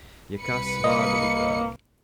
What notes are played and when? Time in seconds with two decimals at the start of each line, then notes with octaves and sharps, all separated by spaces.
0.42 C2 B4 C#7
0.84 A#3 D#5